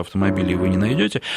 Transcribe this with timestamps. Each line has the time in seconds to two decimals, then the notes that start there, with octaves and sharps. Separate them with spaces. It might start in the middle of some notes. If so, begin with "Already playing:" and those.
0.21 D2 D3 E3 F#3
0.37 E3
0.53 D2 D3 F#3 E4
0.86 D3 F#3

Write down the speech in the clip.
автомобилей вы не найдете.